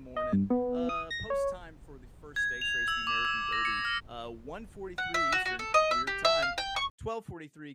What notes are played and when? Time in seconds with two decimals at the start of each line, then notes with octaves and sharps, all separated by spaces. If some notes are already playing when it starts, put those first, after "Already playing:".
0.16 D#5
0.33 G2
0.50 B3
0.89 D#6
1.11 A#6
1.30 C#5
2.36 G#6
2.61 F7
2.88 E6
3.07 D6
3.25 E6
3.52 A#6
3.65 C#7
3.85 F6
4.98 F#5
5.14 E5
5.32 F#4
5.46 F#4
5.59 A4
5.74 D#5
5.91 E5
6.07 G4
6.25 E5
6.42 F5
6.58 G5
6.76 C#6